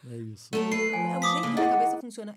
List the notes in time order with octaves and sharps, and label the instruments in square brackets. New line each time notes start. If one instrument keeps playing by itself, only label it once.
[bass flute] F#3 [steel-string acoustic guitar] A3 A4 A#4
[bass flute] A4 [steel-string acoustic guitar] B4 [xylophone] C7
[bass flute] F3 [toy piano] G#5
[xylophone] D6 D#6 B6
[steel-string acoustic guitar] A2 C#3 A#3
[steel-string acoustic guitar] D#3 [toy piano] E4 G#4 D#5 [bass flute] F#5